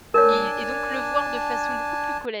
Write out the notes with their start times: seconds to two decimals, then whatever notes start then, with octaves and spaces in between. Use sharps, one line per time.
0.14 D4 A#4 C#5 G#5 A5